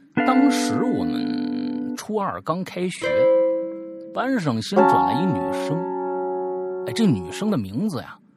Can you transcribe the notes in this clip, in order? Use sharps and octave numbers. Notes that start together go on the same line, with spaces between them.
B3 D4 A4 B4 F5
E4 C5 D5
F#3 C#4 A5